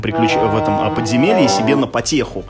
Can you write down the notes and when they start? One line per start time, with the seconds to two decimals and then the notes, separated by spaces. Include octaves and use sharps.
0.10 E3
0.26 D#3
0.91 E3
1.07 E3
1.23 F#2 F#3
1.41 G2 G3
1.56 A2 A3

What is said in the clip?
приключ... в этом а, подземелье себе на потеху.